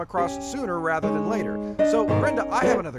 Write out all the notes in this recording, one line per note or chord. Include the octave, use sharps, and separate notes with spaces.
C#4 G4
G#3 D#4 C#5
D4 D#5
G#2 B2 D#3 G4 A#4
C#4 D#4 A#4
A3 B3 C4 F#4 C#5 D5